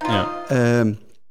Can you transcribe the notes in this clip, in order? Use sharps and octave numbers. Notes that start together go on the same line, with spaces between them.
D#4 F4 D#5 F5